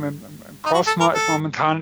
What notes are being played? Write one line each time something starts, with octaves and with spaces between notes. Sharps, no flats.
D#4
F#4
A4
A#4
A4